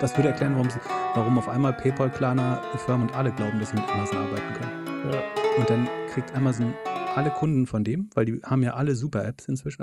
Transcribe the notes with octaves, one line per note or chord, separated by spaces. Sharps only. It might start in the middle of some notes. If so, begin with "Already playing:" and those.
Already playing: B3 F#4
D#3
G2
G2
G4
G3 F#4
E3
C#3
A#3
C#3
A#3
E3 F4
A3
C3
C3
C#4
C3
F#4
G#3 G4
C#4
E3
E3
C#4
G#3
A3 G#4
A4
G#4
A3
E3
E2
C#3
A3
F#3 F#4
F4
A3 F#4